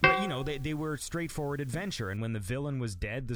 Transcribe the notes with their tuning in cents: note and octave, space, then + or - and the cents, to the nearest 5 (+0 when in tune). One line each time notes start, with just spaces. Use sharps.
F#4 +45 C5 +0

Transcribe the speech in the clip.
But you know they they were straightforward adventure, and when the villain was dead, the